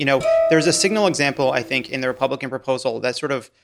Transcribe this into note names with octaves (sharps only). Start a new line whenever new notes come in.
E4 D#5